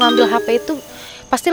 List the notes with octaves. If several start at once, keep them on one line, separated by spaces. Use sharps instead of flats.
D#4
G4
G#4